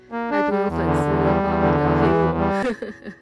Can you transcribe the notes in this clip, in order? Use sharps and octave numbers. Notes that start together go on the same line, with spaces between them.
A#3
D4
G3
E2
D3
E2
G3
E2
D3
E2
E3
E2
G3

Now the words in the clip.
拜托有粉丝的话不要黑我。